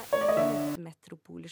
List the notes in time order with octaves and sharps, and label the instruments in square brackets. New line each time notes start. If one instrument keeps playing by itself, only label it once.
[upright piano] C#5
D5
D#5
D3 E5